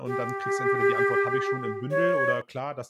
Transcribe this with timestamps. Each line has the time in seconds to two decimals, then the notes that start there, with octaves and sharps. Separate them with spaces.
0.07 G4
1.91 C#5